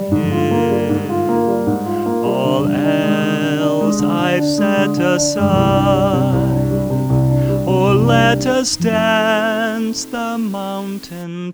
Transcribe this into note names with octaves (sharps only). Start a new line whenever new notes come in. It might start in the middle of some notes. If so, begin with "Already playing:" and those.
Already playing: G3
G#2
F4
A#3
G3
G#2
F4
A#3
G3
G#2
F4
A#3
G3
D3
D3
D4
G#3
D3
D3
D4
G#3
D3
D3
D4
G#3
D3
D3
D4
G#3
C2
D4
G3
C3
C2
D4
G3
C3
C2
D4
G3
C3
C2
D4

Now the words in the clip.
hill, all else I've set aside. Oh, let us dance the mountain